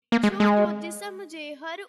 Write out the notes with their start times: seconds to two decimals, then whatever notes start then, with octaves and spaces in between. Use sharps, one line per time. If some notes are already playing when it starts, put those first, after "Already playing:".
0.12 A#3
0.23 G#3
0.40 G#3